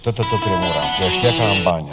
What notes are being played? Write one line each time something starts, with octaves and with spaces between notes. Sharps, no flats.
E4
E4
D4
B3
F#3
E3
D3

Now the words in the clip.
tot, tot tremuram, că ea știa că am bani.